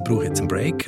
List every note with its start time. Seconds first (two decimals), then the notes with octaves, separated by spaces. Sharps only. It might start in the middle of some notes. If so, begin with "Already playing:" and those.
Already playing: F3 C4 F5
0.10 D3 A4
0.30 G2 G4
0.52 C4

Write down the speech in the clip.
braucht jetzt einen Break.